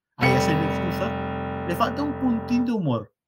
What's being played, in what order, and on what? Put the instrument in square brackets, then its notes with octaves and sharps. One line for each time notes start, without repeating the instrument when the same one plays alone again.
[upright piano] F1 G3 C#7